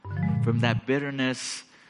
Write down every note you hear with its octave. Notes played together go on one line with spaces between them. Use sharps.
G2
D3
F3
G#3
A#2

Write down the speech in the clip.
from that bitterness